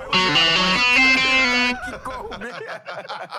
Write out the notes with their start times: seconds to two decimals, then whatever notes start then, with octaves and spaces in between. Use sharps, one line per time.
0.14 F#3
0.29 D3
0.35 E3
0.56 F#3
0.76 B3
0.96 C4
1.17 C4
1.45 B3